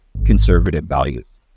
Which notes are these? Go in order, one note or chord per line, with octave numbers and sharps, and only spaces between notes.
G#1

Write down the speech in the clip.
conservative values,